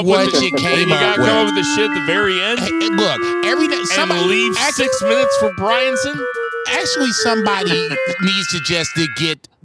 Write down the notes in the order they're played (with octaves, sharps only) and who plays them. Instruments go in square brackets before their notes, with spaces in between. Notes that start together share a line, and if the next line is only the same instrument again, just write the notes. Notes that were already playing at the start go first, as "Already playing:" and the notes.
[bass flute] C4 [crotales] D6
[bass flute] C4
[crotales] C7
[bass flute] C#4
[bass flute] G4 [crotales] G#6
[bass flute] G4
F#4
[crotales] F6
[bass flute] F#4
[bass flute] D4 [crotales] F#6
[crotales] G7
E7
B6
E6
F7
[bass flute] E4 [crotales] C#7
[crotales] G#6
[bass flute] F4 [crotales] D6
[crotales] D6
B6
G6
[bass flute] F#4 [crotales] C#6
[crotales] C#6
A6
[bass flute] B4
C5
[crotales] E6
[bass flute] C#5
[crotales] D6
D7
[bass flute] C5 [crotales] A6
[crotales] F#6
[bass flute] B4 [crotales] E6
[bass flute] A#4
[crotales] E6
[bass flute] A#4
[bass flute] B4 [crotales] A#6
[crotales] G6
[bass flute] A4 [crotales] A6
[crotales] F#7
[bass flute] G#4
[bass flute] A4 [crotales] D#7
[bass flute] C5 [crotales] C7
[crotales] F6
E7
C#7
G#6